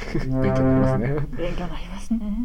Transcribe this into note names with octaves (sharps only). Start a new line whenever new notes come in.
C3